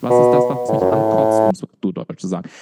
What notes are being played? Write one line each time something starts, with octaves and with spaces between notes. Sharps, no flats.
B2
A2
F#2
A2